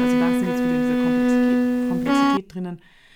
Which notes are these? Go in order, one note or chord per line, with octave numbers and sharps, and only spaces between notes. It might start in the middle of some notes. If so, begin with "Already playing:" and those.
Already playing: B3
B3
C#4